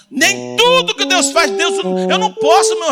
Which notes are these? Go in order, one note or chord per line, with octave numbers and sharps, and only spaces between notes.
B2
F3
C#4
G4
F#3
A4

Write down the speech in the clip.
Nem tudo que Deus faz, Deus, eu não posso, meu